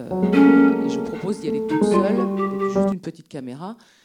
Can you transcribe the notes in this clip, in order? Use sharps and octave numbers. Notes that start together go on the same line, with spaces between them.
F#3
G#3
A3 C#4
A#3
A3
A3
D#4
G#3
G3 F4
F#4
G4
G4
G3